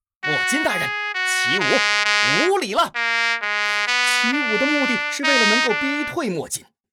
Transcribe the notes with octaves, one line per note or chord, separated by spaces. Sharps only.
F#4
G#4
F#4
G#3
G#3
A#3
G#3
B3
D4
D#4
D4